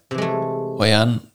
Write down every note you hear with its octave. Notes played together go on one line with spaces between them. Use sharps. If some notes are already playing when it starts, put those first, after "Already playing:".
C3 E3 G#3 A3